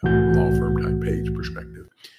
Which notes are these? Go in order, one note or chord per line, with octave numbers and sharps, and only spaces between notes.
C2 A2 E3 A3 F#4 G6